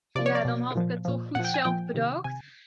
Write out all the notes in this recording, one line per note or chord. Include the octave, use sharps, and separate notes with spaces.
C3 F3 D5
C#5
D5
B2
A#2 F3
A#2 F3
A#2 F3 F#5
G5
G#5
A#2 F3 G5
C3 D#3
C3 G#5